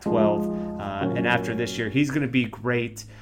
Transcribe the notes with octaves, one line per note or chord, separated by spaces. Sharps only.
F3 G#3 D#4
A#2 F#3 A#3 C#4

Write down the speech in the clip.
12. Uh, and after this year, he's going to be great